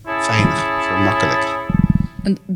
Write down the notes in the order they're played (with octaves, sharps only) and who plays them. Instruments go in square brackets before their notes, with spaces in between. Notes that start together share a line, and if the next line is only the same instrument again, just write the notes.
[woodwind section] C#4 E4 G#4 C#5 A5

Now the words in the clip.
fijner, veel makkelijker. En